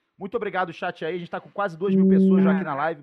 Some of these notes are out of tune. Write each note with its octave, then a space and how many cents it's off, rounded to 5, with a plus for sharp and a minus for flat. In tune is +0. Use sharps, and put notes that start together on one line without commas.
G3 -45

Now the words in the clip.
muito obrigado, chat aí. A gente tá com quase 2 mil pessoas já aqui na live.